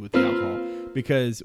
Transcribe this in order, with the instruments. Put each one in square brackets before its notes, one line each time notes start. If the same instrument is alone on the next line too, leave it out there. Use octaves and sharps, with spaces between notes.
[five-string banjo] A#3 C4 F4 B4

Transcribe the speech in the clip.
with the alcohol because